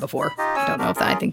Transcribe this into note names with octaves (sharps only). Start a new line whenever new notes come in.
B5
D#4 F4 G4 D#5
C#4 C#5 G#5 E6
C4 D4 F#4 G4 A#4
C#4 F4 G#4 A#4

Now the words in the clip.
before. I don't know if that, I think